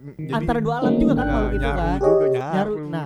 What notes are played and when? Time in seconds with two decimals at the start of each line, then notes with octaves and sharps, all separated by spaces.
0.19 D#3
0.82 D#3 F#3 A3 A#3 C#4 D#4
1.15 G#1 D4 G5 F#6
2.01 G4 G#4 C#5 D#5